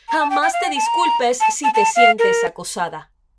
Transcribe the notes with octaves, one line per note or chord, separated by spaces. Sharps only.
A#5
A5
G5
G5
F5
G5
A5
A#5
A5
A5
A5
F5
A#4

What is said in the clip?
Jamás te disculpes si te sientes acosada.